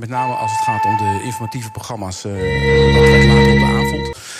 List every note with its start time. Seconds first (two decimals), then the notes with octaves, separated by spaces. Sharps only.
0.14 A5
2.37 C#2 A#4 B6